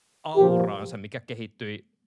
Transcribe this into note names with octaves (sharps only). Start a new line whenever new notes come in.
A#2 F3 G4